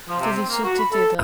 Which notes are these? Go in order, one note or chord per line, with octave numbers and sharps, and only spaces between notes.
F3
C3
C4
A#3
F#4
B5
A4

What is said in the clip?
die sich suizidiert haben.